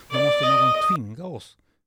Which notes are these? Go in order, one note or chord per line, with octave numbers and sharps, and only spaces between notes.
D5
D#5